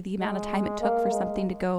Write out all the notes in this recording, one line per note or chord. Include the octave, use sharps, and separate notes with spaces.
G#3
A#3
G#3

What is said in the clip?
the amount of time it took for something to go